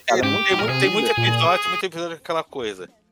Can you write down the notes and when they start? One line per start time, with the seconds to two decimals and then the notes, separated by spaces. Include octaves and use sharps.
0.23 G#2 G4
0.53 G#2
0.59 A#2 A#4
0.69 C3 G#4
1.17 A#2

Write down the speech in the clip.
É tem, muito tem muito, tem muito episódio, tem muito episódio com aquela coisa.